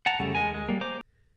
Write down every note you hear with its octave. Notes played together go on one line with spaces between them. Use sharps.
F#5 A5 A#5
C#3 G3 A3
G#3 A#4 G#5
G#3
G3 A#3
C5 A#5 D6